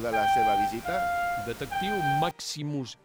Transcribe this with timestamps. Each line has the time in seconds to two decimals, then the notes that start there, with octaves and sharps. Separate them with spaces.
0.13 G5
0.85 F5
1.72 G5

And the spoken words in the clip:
de la seva visita? Detectiu Maximus